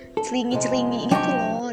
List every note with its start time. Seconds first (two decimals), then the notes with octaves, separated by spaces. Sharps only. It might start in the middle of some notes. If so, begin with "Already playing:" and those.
0.17 A4
0.51 F2 C3 G#3
1.11 F#3 D4 G4 D#5 G#5 C#6